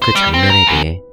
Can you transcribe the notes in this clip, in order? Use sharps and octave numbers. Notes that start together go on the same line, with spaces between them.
C5
G3
C4
A#4
E2